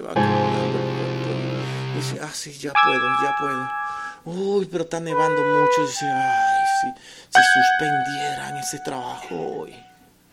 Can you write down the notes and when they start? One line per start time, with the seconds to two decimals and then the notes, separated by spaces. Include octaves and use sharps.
0.16 C2 G#2 F3 G#5
2.75 G#5 D6 E6 G#6
5.10 B4
5.97 G5
7.35 F#5 G6 G#6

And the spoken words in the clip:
va acomodando el cuerpo y, dice, ah, sí, ya puedo, ya puedo. Uy, pero está nevando mucho. Y dice, ay, si, si suspendieran ese trabajo hoy.